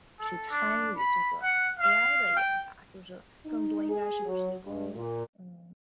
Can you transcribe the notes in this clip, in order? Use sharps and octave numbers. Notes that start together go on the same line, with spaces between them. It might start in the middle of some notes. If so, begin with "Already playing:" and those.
A4
D4
B5
F#5
F5
G5
D#4
G#4
F#3
G2
A#2